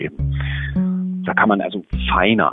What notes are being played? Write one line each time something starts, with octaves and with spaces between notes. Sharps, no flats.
C#2
F#3
B1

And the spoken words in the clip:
eben. Da kann man also feiner